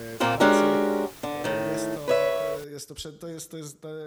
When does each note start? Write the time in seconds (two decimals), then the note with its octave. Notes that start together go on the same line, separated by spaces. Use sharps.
0.20 A#2 A#3 C4 F4
0.40 G#3 C#4 D4 F#4 G4 A#4
1.23 D3
1.44 A2 D#3
2.08 B4 C#5 E5